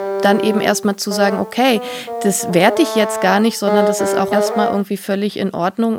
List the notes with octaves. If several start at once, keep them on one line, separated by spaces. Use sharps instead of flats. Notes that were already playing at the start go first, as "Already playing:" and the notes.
Already playing: G3
G#3
A3
B3
A#3
A#3
A3
G#3
A3
G#3
G3
G#3
A3
A#3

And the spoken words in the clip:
dann eben erstmal zu sagen, okay, das werte ich jetzt gar nicht, sondern das ist auch erstmal irgendwie völlig in Ordnung